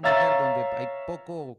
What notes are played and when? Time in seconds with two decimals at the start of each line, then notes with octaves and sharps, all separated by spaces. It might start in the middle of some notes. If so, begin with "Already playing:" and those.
0.03 C#5 E5 F5 A#5 E6 A6